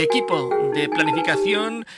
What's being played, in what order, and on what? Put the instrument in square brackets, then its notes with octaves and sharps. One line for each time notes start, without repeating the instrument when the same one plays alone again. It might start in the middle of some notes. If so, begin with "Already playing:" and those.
Already playing: [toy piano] A#4
F#4 G#5
F#4
G#4 G5
D#4
D#4 G#5
A5
B4 G#5
G4
D4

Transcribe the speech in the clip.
equipo de planificación